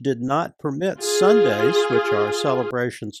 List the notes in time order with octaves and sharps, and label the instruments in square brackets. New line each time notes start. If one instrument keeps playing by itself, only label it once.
[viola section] F4 G#4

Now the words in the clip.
did not permit Sundays, which are celebrations